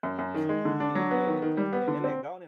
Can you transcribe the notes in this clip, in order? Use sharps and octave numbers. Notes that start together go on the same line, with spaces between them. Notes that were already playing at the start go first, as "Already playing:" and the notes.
F#2
F#2
D#3
G#3
D3
D4
F#3
B3
D#3
D#3
G3
B3
D3
C4